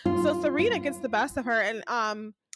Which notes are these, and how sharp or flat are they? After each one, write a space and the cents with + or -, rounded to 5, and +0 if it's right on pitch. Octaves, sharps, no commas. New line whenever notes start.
F4 -5
F4 -30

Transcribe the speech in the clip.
So Serena gets the best of her, and um,